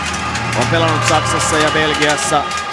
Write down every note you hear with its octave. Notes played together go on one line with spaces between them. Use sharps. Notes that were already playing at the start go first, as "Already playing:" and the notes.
A#2 A3 C#4
G3 C5
D#4 G4